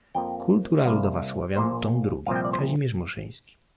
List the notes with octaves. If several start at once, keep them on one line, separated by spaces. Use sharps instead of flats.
F2 F3 A#3 G5
C2 C3 A#3 F5
A#1 A#2 A#3 C5
C2 A#2 F3 C4 F5
G5
D5
C5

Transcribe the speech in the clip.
Kultura ludowa Słowian, tom drugi, Kazimierz Muszyński.